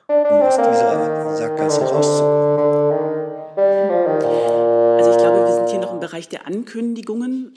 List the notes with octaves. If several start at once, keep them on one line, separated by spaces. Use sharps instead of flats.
D4
D4
C4
A#3
D#3
D#3
D#3
D3
C3
D3
D3
D#3
G3
F3
D#3
A#2
A#2